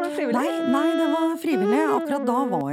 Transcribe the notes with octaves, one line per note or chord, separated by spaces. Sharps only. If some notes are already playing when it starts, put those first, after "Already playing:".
Already playing: D4
E4
F#4
G#4
G#4
G#4
E4
D4
C#4
B3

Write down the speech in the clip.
var det frivillig? Nei, nei, det var frivillig. Akkurat da var